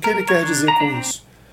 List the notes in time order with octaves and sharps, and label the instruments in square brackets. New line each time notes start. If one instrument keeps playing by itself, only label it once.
[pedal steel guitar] A#4
C#5
D4
A#5
D4
C4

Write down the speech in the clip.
que ele quer dizer com isso?